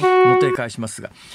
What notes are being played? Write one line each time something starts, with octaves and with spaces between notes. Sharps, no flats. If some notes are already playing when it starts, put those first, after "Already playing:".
F#4